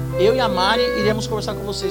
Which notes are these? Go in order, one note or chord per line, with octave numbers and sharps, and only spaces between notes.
C5
C#5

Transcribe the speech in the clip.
eu e a Mari iremos conversar com você.